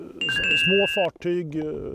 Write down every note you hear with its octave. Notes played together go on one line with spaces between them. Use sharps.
F7
G6
G#6
E7
F7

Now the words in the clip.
små fartyg, eh,